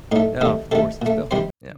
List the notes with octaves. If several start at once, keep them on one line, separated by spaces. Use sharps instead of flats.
A2 A3 D#4
C3 D#3 A3
C3 D#3 A3 A4
A#2 A3
C3 D#3 G3 C5